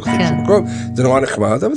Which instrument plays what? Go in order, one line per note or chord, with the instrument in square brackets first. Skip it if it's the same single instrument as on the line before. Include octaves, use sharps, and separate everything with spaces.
[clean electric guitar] B1 G2 A#3 D#5 F#5 B5